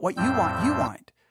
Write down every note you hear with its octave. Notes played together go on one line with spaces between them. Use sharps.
F2 A2 G3 C4 E6 G6